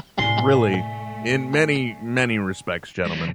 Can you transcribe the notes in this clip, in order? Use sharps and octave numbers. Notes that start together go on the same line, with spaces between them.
A2 C3 A3 D5 F#5 G#5 C6